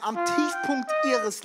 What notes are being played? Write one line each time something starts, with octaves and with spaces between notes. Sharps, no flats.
F4
G5
D#5